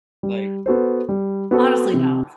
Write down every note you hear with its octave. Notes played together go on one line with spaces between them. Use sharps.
G3
B3 F#4 A4 C5
G3
B3 F#4 A4 C5
C3